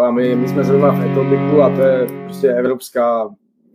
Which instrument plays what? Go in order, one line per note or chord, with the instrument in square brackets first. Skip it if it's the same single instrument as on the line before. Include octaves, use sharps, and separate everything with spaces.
[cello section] C#3 F#3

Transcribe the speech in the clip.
A my, my jsme zrovna v Etobiku a to je prostě evropská